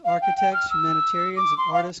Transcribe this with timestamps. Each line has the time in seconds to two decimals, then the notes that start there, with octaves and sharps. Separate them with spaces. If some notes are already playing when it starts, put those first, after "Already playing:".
0.05 F5
0.22 G5
0.37 G5
0.53 F6
0.70 E6
1.37 D6
1.58 C6
1.73 F5